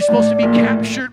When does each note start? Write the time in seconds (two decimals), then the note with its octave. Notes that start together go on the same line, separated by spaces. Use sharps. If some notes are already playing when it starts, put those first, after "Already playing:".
Already playing: D5
0.08 A2
0.42 A#1 A#2
0.59 A2